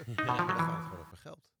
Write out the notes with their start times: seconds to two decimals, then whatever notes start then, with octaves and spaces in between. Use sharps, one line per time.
0.18 D#4
0.29 B2
0.39 F3
0.49 F#3
0.59 E3